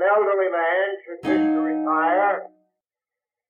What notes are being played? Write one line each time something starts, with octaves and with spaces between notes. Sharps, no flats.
F#3 D#4 F5 G#5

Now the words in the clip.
an elderly man should wish to retire?